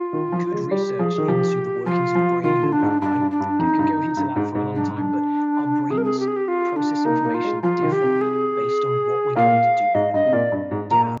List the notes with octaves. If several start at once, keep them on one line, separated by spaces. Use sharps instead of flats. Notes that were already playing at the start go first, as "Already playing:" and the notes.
Already playing: F4
D#3
F3
G#3
G3 G4
F3 G#4
D#3
F3 G4
F3 F4
F3
D#3 F4
D3
D4
G#2
G2 D4
G2
D4
G2
F2 D#4
G2
G2
G#2
G#2
D4
D4
C3 G#4
A#4
G#4
G4
G#4
G4
F4
D4
A#3 D#4
A#3
F4
G#3
F3 F4
D#3
G4
C3
G#4
A#2 F5
G#2 D#5
G2 D#5
C3
A#2 D5
G2
G#2
A#2 A#5